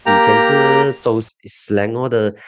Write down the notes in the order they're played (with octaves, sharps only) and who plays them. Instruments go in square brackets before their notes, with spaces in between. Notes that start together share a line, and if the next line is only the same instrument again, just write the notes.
[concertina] A#3 G4 G5 [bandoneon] A#5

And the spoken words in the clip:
以前是周斯兰奥的